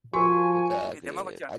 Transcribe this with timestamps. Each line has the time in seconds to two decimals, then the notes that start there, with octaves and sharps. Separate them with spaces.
0.13 F3 F#4 A#4 G#5 C#6